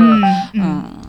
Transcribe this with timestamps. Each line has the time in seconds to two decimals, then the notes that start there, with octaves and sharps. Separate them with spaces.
0.01 D#6
0.12 E6
0.23 G5